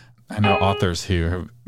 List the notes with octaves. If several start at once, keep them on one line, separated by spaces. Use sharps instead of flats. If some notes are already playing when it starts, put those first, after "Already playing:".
G4 G#4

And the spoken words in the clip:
I know authors who, have,